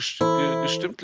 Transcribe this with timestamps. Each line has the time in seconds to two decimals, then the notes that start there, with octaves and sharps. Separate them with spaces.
0.21 E3 E4 A4 C5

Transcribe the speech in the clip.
gestimmt.